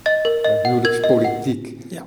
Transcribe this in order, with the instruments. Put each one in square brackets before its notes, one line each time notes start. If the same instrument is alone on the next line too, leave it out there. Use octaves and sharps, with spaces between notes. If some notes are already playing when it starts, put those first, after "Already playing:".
[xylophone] D#5 A6
A#4
D#5
F#5
A#4 G#6
D#5
F#5